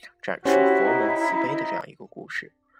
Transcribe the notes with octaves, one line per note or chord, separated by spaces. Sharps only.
C#4 E4 F#4 G4 C5
D#4